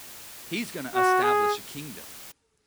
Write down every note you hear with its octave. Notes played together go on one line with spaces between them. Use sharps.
F#4
G#4